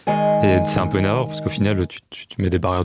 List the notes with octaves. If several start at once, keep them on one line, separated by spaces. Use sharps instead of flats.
D#3 G#3 D#5 G#5